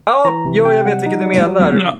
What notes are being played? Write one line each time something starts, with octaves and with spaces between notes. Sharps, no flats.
E3 A#5
C3
C3 G5
G3 F#5
D#4
G3
F#3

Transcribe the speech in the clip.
Ja, jo, jag vet vilket du menar.